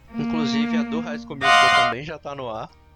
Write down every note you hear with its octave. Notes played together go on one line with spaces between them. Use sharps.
A#3
D#5 F5 F#5 C6 D6